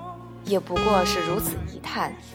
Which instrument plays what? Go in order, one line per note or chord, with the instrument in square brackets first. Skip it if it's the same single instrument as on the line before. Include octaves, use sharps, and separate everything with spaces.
[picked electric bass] C2 G3 [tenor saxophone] G#4
[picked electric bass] E3
D#2 G#2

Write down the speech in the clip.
也不过是如此一叹，